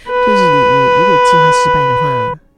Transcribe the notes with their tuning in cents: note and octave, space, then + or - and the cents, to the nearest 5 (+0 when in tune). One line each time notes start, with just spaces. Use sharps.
B4 +5